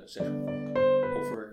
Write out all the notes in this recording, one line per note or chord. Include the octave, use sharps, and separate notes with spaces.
D3 G3 B3 D4 D5
D5
C5
B4